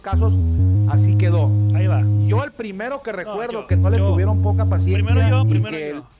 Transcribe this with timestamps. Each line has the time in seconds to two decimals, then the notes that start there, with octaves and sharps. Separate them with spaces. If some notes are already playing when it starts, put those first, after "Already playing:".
0.12 E2
0.24 F#2
0.40 E2
0.58 F#2
0.75 G#2
0.93 G#2
3.70 F#2
5.09 F#2
5.26 G#2
5.43 A2